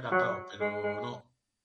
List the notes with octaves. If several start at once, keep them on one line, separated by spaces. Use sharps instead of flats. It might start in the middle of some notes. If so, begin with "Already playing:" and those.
F#3
G#3
G#3